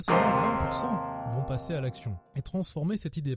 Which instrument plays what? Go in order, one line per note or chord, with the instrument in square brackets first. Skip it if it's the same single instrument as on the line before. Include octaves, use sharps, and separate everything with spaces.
[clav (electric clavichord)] D#2 C3 F3 [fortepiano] G#2 A#4 C5